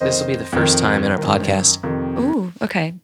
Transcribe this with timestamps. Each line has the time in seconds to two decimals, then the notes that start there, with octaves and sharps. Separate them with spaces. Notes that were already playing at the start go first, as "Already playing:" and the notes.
Already playing: F2 D#3 C5 D#5
0.52 F2 D#3
1.18 D#3
1.23 F#2
1.83 F2 C3 D#3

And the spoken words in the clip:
This will be the first time in our podcast Ooh, okay.